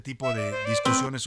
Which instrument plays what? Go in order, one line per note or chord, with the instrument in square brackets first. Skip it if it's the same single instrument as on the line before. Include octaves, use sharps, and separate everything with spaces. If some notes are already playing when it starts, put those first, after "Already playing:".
[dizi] E5
D5
C5
D5
[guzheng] C4 [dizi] B4